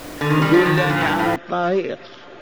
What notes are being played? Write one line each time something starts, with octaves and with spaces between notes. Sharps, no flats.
D3
D#3
G3
F3
D#3
D3
A#2
G2
A2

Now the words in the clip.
دلني على الطريق.